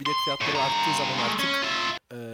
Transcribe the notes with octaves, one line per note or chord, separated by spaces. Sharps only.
C6
F2 A2
G2 A#5
G#3 A3
C#4
F4 E5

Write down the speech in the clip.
bilet fiyatları arttığı zaman artık e,